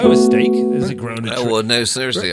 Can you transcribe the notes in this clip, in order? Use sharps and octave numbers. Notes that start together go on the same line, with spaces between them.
A3 B3 F#4 B4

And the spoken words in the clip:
Oh, a steak? Is it grown in Oh, well, no, seriously.